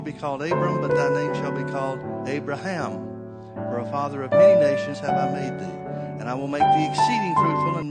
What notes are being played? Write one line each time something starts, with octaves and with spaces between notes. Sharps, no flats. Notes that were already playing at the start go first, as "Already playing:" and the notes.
Already playing: C2 B2 A3
D3 F#3 A3 C4 F#4 C5
B4
D3 F#3 A3 C4 F#4
A2 F#3 C4 E4
A2 F#3 C4 E4
A2 G3 D4
A2 G3 D4 D5
F#2 D3 F#3 A3 D4 F#5
F#2 D3 F#3 A3 D4
D3 G3 C4 F#4 G5
A5
D3 G3 C4 F#4 C6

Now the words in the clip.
be called Abram, but thy name shall be called Abraham. For a father of many nations have I made thee. And I will make thee exceeding fruitful, and